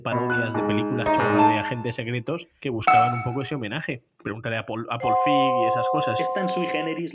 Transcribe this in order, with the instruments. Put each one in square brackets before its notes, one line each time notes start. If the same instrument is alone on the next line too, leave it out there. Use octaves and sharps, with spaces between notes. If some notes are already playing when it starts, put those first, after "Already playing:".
[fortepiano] B2
F#6
G#2
D#4
G#2
A5
[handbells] F#5 E6
[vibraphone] C5 F#5 C6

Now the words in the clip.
parodias de películas chorra de agentes secretos que buscaban un poco ese homenaje. Pregúntale a Paul, a Paul Feig y esas cosas. Es tan sui generis